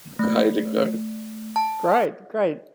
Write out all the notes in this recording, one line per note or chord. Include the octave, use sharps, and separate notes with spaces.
A3
A5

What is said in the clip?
high regard. Great, great.